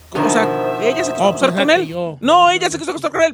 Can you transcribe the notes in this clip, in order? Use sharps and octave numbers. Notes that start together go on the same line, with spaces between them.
B2 D#3 F3 D4 C5 E5 A#5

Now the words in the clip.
O sea, ella se quiso Oh, acostar pues, con él. yo- No, ella se quiso acostar con él.